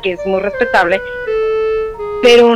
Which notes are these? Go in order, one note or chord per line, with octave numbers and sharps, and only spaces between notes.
D5
C5
B4
A4
G#4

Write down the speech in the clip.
que es muy respetable, pero